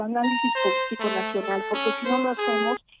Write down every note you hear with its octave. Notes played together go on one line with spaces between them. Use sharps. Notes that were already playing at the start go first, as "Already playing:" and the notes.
A#5
C5
A3
A4
C#4
C5
G#4